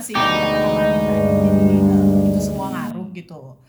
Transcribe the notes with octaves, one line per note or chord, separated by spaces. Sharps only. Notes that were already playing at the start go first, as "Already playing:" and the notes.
D2 B2 G#3 D#4 G4
G2